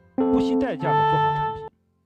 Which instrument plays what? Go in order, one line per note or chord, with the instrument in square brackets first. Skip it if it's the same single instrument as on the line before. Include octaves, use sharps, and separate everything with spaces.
[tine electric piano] C4 A4
[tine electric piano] D3 [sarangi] A4